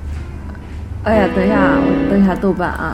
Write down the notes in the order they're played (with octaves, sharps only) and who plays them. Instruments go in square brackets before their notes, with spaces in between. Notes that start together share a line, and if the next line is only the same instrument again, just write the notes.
[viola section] E3 B3
[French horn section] D#3 G3 C#4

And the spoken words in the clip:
哎呀，等一下，我登一下豆瓣啊。